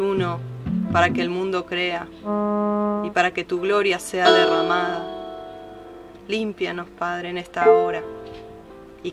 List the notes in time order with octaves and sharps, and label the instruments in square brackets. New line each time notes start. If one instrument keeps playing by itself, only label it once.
[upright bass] B2
F#3 A3
F#2
A#3 B3
[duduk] G#3
[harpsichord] E4 F#4 A4 F#5 B5 C#6
[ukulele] A4 F5